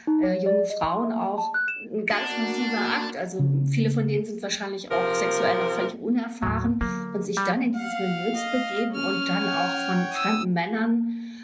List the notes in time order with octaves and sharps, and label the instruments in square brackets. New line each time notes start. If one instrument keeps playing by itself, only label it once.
[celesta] D#4
C#5
D5
D#5
C6
E5
A5
F#6
E7
[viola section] A#3 F#4 [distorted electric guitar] D4
[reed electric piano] C#3
[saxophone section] C3 F3 A#4
[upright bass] D#2 A2 [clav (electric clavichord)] F#3
[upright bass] D3 F#3 [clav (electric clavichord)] A#3
[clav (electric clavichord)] G3
[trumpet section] F5 [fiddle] F#5
[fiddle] D#5
C#4 F6
[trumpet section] C#5 F#5 G5
[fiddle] D#6 E6